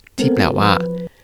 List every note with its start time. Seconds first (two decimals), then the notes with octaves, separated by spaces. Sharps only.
0.18 G#3 B3 C4 A4 A#4 C5
0.39 F#4
0.60 F3 B4